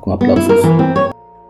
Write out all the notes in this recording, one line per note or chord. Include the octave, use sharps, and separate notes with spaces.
B3
E4
A#4
E3
C4
C#5